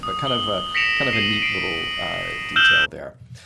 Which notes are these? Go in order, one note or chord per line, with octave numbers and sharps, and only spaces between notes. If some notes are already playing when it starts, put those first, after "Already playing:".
D#6
F#7 G7
A#6 B6 C#7 D7 E7 F7
C7 D#7 F7 F#7
C7 D7 E7
E6 F6 G6 E7 F#7 G7